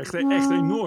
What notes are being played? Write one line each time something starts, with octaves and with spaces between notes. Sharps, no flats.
C#4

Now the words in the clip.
Echt, echt enorm.